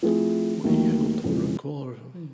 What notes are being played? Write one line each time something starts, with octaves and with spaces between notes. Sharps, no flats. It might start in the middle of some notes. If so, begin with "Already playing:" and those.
F3 A3 C4 E4 G#4
D#2 D#3 F#3 A3
F2 C#3 E3 G#3